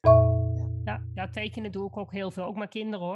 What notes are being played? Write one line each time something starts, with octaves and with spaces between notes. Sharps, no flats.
F2 A#2 E5 C#6